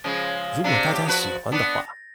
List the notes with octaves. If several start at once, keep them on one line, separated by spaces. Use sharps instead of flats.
C#3 F3 G#3
C3 D4
A2 G4
F3 F#4 B4
B3 D4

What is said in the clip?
如果大家喜欢的话，